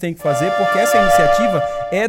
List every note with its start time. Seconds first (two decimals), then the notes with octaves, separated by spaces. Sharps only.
0.23 D5 F5